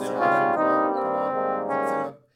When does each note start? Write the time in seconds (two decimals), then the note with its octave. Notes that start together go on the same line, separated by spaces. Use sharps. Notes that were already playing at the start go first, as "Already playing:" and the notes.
Already playing: G#2 G3 C4
0.18 C#4 F4
0.56 G2 G3 A#3 C4 D#4
0.94 C4
1.32 G#2 D#3 G3 A#3
1.69 C#4